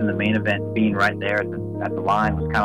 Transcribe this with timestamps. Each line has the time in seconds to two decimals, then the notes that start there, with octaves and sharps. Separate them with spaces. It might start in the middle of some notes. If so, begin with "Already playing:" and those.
Already playing: G#2 A#3 D#4
0.08 F3
0.25 G#2
0.42 D#4
0.58 A#3
0.76 F3
0.92 G#2
1.08 D#4
1.24 A#3
1.42 F3
1.57 G#2
1.74 D#4
1.91 A#3
2.07 D#3
2.23 D#2
2.40 A#3